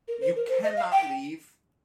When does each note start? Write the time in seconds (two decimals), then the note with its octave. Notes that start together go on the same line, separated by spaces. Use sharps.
0.08 A#4
0.21 C5
0.36 A#4
0.49 C5
0.63 D#5
0.77 F5
0.92 G5